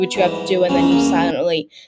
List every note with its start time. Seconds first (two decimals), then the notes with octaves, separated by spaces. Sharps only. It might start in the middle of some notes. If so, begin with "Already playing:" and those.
Already playing: B3
0.15 G#2 E3 G3
0.69 E2 C#3 G3 C#4
0.80 D#4
0.92 A#3 C#4